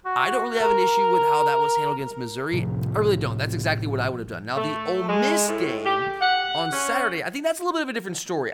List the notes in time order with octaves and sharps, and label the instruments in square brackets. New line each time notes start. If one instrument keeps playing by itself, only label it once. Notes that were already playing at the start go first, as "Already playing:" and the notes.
[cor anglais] F#4
A#4
[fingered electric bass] A2 C3 F3
[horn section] A3
G#3
A2
G4
F#5
C#4